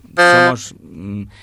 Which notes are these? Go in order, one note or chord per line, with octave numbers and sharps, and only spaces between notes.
F3